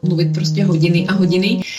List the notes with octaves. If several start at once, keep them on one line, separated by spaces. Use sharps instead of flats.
D#3
F#3
F#3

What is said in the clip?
mluvit prostě hodiny a hodiny,